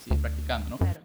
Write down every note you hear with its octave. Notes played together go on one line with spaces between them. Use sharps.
D2
F#2